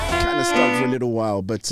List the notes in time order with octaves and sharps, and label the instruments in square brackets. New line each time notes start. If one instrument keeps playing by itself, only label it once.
[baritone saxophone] F4
[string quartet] B3 D4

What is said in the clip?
kind of stuck for a little while, but.